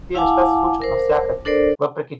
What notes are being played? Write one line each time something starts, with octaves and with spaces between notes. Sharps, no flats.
E4 F5 F#5 G#5 A5 D6
A#4 C5
D4 A4 A#4 C5 D5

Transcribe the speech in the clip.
тия неща се случват навсякъде. Въпреки,